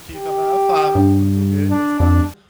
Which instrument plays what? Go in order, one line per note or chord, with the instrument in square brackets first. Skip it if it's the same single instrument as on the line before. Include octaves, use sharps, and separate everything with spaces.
[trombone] G4
[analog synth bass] G2
[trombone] D4
[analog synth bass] F2 [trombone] D4